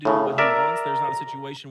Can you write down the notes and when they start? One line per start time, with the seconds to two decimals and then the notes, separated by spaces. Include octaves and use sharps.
0.05 A2 C#3
0.38 A#4 D5 E5 A#5